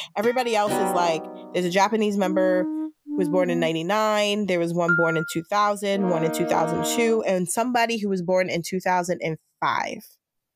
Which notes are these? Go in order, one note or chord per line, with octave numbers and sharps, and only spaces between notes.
A#4
F#3 G3 B3 D#4
D#4
D4
B3
F6
A#3 D#4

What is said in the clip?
Everybody else is like there's a Japanese member who was born in 99 there was one born in 2000 one in 2002 and somebody who was born in 2005